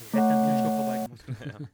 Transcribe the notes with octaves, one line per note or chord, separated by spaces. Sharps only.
A3 C#5 F#5